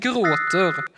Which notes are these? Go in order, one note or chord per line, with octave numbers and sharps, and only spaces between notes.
D#6 E6 F#6 A6 A#6 C7
F#6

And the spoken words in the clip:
gråter.